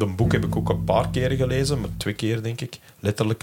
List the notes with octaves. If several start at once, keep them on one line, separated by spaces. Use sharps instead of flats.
A1 G2 E3 A3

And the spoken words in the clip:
Een boek heb ik ook een paar keer gelezen, maar twee keer denk ik, letterlijk